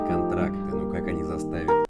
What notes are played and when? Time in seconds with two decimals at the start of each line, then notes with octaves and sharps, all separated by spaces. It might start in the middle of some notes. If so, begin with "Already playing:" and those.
Already playing: G2 A3 D#4 G4
0.09 F3
0.41 G2
0.72 A#3
1.04 D#4
1.36 D#3
1.68 A#4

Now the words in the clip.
контракты, но как они заставят